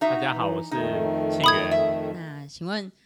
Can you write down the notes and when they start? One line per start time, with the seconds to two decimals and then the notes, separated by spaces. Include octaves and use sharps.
0.01 D#4 F#4 E5
0.31 E3
0.71 F2 D#3 A3 D#4
1.44 B5 D#6 G#6
1.71 E5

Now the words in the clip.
大家好，我是庆元。那请问